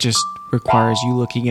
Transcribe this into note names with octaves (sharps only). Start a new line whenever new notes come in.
D6
E5 F#5 A5 B5 C6